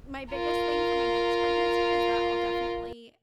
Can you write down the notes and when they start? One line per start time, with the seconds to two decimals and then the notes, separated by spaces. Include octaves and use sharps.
0.33 F4 A#4